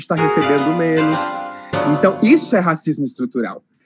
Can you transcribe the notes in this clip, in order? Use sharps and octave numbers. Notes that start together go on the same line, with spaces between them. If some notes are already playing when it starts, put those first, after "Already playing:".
F#4 G#4 A#4
E4 B4 D5 F5
B3
B4 C5 D5 F5
G3 C4 D4 F4
D3 F3 F#3 A3 B3 D4